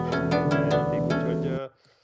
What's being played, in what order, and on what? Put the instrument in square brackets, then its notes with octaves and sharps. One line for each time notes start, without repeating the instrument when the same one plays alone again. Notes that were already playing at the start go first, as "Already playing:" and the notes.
Already playing: [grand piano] E1 [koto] B3
[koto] A3 C#4
[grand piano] E1
[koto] B3 D4
[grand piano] D3
[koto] C#4 E4
[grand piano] D2 [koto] B3 D4
[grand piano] E1
[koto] A3 C#4
[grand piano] E1